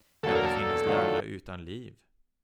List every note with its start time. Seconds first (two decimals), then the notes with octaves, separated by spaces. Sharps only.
0.23 E2 B2 F#3 A#3 D4 A4
0.35 A#4
0.46 A4
0.87 D#3 F#3 A3 D4 F4